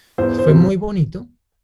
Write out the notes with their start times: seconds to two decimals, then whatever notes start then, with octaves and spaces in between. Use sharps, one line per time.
0.18 E2 C5
0.39 C5
0.49 C3 F#3